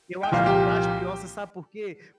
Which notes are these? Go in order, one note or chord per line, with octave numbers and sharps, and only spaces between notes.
G5
C2 A#2 F3 F5
G4 G5